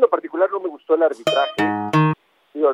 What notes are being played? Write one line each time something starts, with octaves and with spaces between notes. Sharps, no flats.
D#5
G#2
D#3